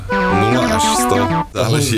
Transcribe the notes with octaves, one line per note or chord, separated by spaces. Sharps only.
G3 B4
F#3
G4
B3 E4
B3
A3
D4
A3
B3 F#4
B3 E4
E3 D4